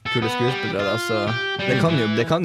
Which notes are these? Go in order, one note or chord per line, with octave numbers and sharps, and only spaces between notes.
A4
B3
G3
F4
G4
G3
E3